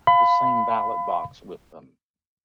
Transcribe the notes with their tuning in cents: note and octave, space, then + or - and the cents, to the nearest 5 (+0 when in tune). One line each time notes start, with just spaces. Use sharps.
F5 +0 B5 +25